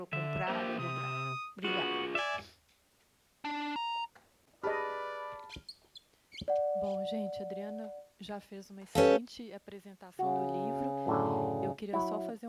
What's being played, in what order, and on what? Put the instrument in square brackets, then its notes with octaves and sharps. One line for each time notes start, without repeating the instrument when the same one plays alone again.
[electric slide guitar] D3 [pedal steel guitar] E5
[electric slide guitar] A#3 A#4 C5 [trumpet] G4
[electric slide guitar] C3 [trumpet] D#6
[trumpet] B3 [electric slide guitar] F4 G#4 [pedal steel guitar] F#4
[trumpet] D5 [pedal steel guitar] E5 G#5
[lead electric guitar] D4
A#5
[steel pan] G4 G#4 D#5 [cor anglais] B4 [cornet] D5 [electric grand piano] A5 B5 F6
[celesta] D5 F#5
[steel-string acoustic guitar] C#4 G4 A4 [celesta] B4 F5
[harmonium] C#3 [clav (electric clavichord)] F#4
[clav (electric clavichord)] F#2 A2 D3
F#3 E4